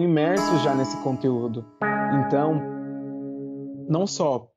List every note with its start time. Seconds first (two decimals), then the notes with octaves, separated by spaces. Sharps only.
0.17 D4
0.37 G#3 E4 G#5
1.82 C#3 G#3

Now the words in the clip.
imersos já nesse conteúdo. Então, não só